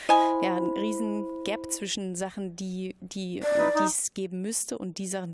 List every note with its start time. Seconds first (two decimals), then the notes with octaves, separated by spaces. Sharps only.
0.09 E4 C5 D#5 G#5 B5
3.43 D5
3.58 D#4 E4 B4
3.75 D#4